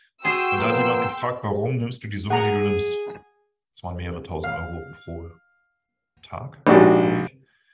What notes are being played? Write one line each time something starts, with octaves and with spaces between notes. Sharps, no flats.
F#4 G#4 G5 C6 E6
F3 A#3 B3
G#4 F#5 A#5
F5
A#1 G#2 G#3 F#4 G4 D5